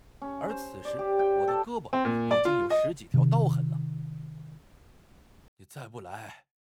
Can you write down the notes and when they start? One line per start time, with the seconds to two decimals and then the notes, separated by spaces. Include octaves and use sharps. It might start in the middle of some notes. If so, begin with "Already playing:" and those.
0.22 C#4
0.50 C5
0.85 D5
0.99 G4
1.19 G5
1.48 A4
1.93 C4
2.05 A#2
2.31 D5
2.45 F4
2.70 D#5
3.14 C3 D#3